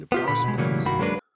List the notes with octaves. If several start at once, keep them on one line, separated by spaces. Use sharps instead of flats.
B3 F4 G4
A#2 D3 B5
B2 G#3
A2 C#3 E3 F#3 G3 A#3
C2 G2 D#3 A#3 F#4 B5
F#3 G#3 A#3 D4 B4